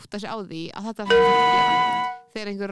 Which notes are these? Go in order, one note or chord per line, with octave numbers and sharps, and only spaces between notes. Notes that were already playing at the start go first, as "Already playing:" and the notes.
A#4 F#5 B5